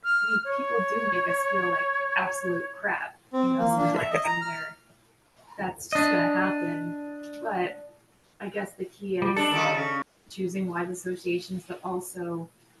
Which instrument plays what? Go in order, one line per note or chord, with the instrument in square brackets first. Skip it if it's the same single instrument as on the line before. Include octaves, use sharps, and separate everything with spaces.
[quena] F6
C#5
[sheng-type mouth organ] C4
A#3
D4
E5
D#5
A#5
F6
[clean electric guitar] D4 D#5
[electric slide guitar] G3
[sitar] D4 [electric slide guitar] A4
[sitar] D#3 G3 F4
C#3